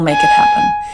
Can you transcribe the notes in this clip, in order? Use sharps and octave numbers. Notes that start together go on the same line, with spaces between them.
G#5